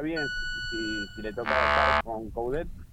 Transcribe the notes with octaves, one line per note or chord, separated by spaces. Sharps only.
F#6
D2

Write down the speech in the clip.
bien si, si le tocaba estar con Coudet,